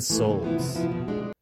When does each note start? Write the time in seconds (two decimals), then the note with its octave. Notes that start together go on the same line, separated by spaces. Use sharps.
0.10 E3 A3
0.26 C3
0.42 F3 B3 E4
0.59 C3
0.75 F3 B3 E4
0.91 B2
1.08 G#3 D4